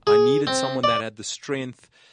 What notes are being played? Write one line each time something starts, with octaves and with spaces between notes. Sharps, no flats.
G#4
C4
D5